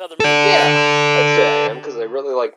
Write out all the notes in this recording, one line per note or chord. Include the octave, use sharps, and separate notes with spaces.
A4 D5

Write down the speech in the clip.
other movie? Yeah, I'd say I am because I really like